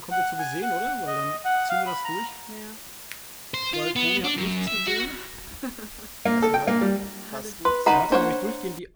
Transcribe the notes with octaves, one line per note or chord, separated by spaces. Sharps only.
F#5
G#5
F#5
D#5
F#5
F5
B5
A#5
C5
F4
B3
D4
F#2
E5
F#4
A#3
A4
G5
A#3
G3
B4 C6
D#4 B4 D#5 F#5 A#5 B5
D4 C5 C#5 F#5